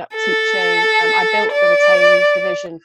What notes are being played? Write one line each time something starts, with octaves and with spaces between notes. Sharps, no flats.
A4
D5